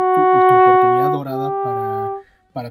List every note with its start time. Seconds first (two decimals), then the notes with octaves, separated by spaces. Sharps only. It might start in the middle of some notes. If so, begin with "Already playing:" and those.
Already playing: F#4
1.30 G4